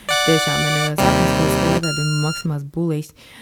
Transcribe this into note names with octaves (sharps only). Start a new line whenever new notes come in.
D5 F#5 D6
D#2 C3 G3
F6